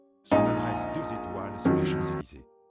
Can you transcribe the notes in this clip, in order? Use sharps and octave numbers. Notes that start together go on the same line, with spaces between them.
A#1 A#2 G#3 D#4
F2 D#3 F#3